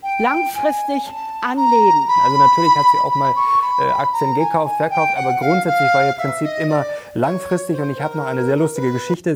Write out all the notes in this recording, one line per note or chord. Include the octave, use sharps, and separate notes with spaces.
G5
G#5
A5
A#5
B5
B5
C#6
B5
A#5
G#5
G#5
G5
F#5
F5
F5
E5
D#5
D5
C#5
C5
A#4
B4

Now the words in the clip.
Langfristig anlegen. Also natürlich hat sie auch mal äh, Aktien gekauft, verkauft, aber grundsätzlich war ihr Prinzip immer langfristig. Und ich habe noch eine sehr lustige Geschichte.